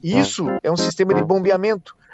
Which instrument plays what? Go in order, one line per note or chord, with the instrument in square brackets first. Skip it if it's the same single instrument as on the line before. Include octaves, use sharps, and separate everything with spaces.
[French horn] G2 [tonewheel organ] C3 G3 D4
[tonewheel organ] G3 C4 F4
F3 G#3 C4 D#4
[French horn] G#2 [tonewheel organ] D3 G#3 C4 D#4
[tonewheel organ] G3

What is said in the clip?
Isso é um sistema de bombeamento.